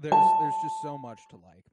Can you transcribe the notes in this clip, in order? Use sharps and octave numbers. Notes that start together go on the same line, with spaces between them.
A5